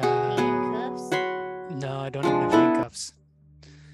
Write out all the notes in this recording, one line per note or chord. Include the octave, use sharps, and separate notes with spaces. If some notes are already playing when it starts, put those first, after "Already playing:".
F#4 G#4
F#3 B3 G#4
F#4 C#5 B5 C6
F3 G#3 D4
B3 E4 A4